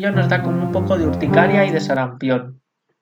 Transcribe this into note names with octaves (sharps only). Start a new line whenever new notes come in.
C3 F3
C3 F3
G2
F2
D3 G3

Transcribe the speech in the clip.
yo nos da como un poco de urticaria y de sarampión.